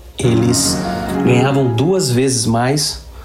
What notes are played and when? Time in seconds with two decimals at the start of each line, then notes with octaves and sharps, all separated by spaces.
0.23 F#1 F2 C#3 F#3 C#4
0.37 C#4
0.51 D#4
0.64 D#2 D#3 F#3 D#4
0.76 F#4
0.85 F4
1.05 C#2 C#3 F#3 F#4
1.15 G#4
1.26 G#4
1.36 G#4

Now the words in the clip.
eles ganhavam duas vezes mais